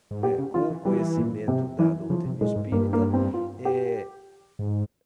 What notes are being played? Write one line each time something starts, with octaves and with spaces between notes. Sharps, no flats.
G#2
A#2 G4
C#3
E3 F4
E3
E3 G3
A#2
C3
E3
C#3 F3
C3
A#2 G#3
G#2
G2 A#3
A#3
C4
F4
G4
G#2